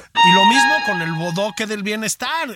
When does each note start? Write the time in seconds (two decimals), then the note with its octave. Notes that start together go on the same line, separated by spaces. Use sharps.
0.16 A#5
0.56 G#5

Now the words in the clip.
Y lo mismo con el bodoque del bienestar.